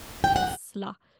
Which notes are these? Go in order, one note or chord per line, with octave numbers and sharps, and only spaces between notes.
G5
F#5